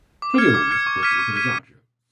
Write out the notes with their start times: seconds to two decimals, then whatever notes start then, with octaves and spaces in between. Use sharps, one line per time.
0.22 D6
0.38 F6 G#6 C#7
0.55 D6
0.71 F6 G#6 C#7
0.87 C#6
1.03 F6 G#6 B6 D#7
1.19 C#6
1.36 F6 G#6 B6 D#7